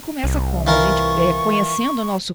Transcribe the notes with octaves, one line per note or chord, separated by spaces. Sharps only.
C2
E3 F4 A#4 C#6